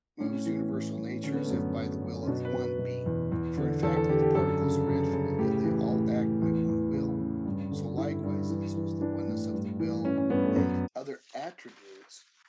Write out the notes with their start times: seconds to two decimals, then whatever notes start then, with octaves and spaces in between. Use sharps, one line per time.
0.20 A2 C#4
0.46 E3
0.72 A2
0.98 A2
1.24 D3 C#4
1.34 B3
1.44 A3
1.50 F#2 B3
1.76 F#2
2.02 F#2
2.23 C#4
2.27 B2 D4
2.45 B4
2.54 B2
2.63 B4
2.79 B2
3.06 E2
3.32 E2
3.57 D3
3.83 E2 A4
3.97 A4
4.09 D3 G4
4.22 G4
4.35 F#2 A4
4.61 C#3
4.87 F#2
5.13 C#3
5.39 A2 G4
5.64 E3
5.91 A2
6.17 E3
6.42 E2
6.69 E2
6.93 C#3
7.20 C#3
7.45 G2
7.71 D3
7.98 G2 E4
8.23 G2
8.50 E3
8.76 E3
9.01 E3 D4
9.28 A2
9.52 G2
9.79 E3
10.05 E3 C#4
10.18 C#4
10.30 G2 B3
10.43 A3
10.56 F#2 B3